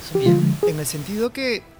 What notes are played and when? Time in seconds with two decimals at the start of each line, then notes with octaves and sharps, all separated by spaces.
0.15 G4
0.26 D3 F3 G#3 F4
0.63 G#4